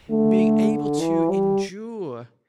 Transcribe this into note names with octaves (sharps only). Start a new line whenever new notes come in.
D3 A3
E3
G3